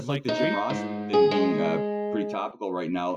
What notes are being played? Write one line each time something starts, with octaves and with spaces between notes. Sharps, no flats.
D#4
G#2
G#4
G#3